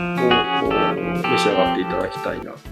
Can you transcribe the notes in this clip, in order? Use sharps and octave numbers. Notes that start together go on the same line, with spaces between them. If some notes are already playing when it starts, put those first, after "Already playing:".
Already playing: F3
C#4
F#4 G#4
C#4
F3 G4 A4
F3
F3 G4 A4
C4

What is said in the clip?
を召し上がっていただきたいな。